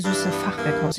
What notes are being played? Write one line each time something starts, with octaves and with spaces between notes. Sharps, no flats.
G2 E3 D4
B3
G2 E3 A#3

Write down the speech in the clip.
süße Fachwerkhaus.